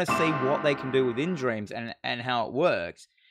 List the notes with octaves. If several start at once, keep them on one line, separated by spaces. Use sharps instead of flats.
C2 G#2 C6 D6 E7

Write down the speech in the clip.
to see what they can do within dreams and and how it works